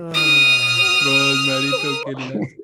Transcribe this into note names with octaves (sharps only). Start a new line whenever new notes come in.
D#6 F6